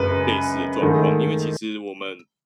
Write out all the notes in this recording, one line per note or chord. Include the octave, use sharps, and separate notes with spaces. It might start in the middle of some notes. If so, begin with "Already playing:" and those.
Already playing: F#2 C#3 G#3 B4
G#2 D#3 A3